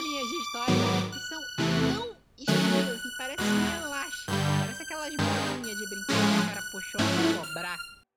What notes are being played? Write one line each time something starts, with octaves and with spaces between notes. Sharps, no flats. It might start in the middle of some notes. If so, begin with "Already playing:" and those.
Already playing: D6
G#2 D#3 F#3 B3
F#6
E2 C3 E3 A3
D#3 F#3 A3 C#4 F#6
E2 B2 G#3 F#6
G2 D3 G3 G6
G2 D#3 G#3
F#6
A2 F3 G#3 C#4
F#6
G#2 F3 A3 C#4 E4
F6